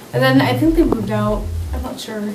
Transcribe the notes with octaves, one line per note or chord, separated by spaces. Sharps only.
C3
A#2
E1
A2
A#2
F#1
E2
C#2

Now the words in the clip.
And then I think they moved out. I'm not sure.